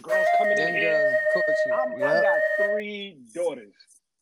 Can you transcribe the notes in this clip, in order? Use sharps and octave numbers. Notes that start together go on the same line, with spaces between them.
D#5
F5
D#5
D5
D#5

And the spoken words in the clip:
girls coming Them in here. girls caught you. I'm, I got three daughters.